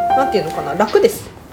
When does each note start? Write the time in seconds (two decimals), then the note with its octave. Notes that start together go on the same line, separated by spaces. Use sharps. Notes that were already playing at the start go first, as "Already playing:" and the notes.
Already playing: F5
0.10 G5